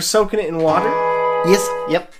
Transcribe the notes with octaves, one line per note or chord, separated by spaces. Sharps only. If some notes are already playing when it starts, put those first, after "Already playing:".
E3 D4 G#4 A#4 D#5 G#5 A5 B5